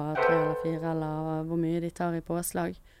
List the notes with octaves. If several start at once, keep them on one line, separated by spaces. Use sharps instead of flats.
A4 B4 C5 E5 F#5 G5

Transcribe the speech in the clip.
tre eller fire, eller hvor mye de tar i påslag.